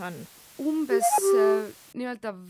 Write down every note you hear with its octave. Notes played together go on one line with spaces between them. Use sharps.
G4
F5
G#5
G4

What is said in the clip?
on? umbes nii-öelda